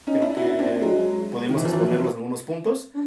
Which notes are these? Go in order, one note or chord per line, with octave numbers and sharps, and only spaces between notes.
C#4 D#4
D4 E4
E4 F#4
C4 D4
F#3 G#3
D#3
E3
F3
E3 F#3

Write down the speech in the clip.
Creo que podemos exponerlos algunos puntos.